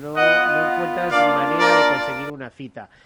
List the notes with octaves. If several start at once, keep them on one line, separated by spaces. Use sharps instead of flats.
B3 F4 D#5 F#5
A#3 D4 F4 D5 F5
A#4 D5